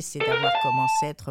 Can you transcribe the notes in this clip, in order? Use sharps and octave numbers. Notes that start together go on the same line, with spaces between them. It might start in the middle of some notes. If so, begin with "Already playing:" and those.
A4
A#4
F5
A5